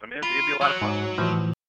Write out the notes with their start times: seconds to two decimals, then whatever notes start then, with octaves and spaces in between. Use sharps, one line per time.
0.23 F4 B5
0.61 F#3 C#5 C#6 F#6
0.82 G#2
1.18 A2 E3 F3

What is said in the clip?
I mean, it'd, it'd be a lot of fun.